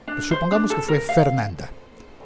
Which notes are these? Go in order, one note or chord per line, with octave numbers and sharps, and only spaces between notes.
D4
C5
D4
A4
A#4
F5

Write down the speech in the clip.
supongamos que fue Fernanda,